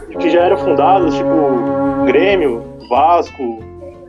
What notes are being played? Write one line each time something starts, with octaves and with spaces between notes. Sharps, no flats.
F2 C#4
C#3